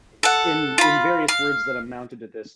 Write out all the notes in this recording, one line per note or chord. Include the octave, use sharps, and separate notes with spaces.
A4 F#5
F4 B5
F5